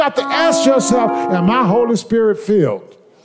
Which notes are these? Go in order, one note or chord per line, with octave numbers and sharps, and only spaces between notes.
C#4
E4
F4
G#4
A#4
C#5